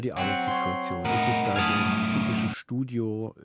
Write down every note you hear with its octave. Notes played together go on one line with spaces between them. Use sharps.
F#3 C4 F#5
C#5 C6
A2 B3 D#4 A#4
F#2 A2 G#5 A5 B5 D#6 F6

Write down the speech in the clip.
die Arbeitssituation? Ist es da so ein typisches Studio